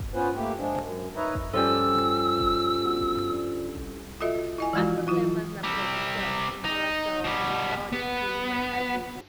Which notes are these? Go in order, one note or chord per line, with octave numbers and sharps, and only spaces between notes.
B3 C#4 F4 B4 C5
A3 A#3 G4
F3 G#3 D4
F#2
D#4 B4 C#5 D#5 E5 A#5
F3 G3 C#4 G4 A4 E6
F4 F#4 A4 D#5 E5
E4 D#5 G#5
E3 F3 G#3 F4 F#4
F#3 E4 F4
G3 C4
D#4
B2 G3
B3